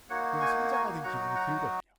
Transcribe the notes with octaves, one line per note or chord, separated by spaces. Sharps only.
A#3 D#4 F#4 C#5 F#5
G#5 C#6
G#5 C#6
F#3 D#4 F#4 F#5 A#5
F#5 A#5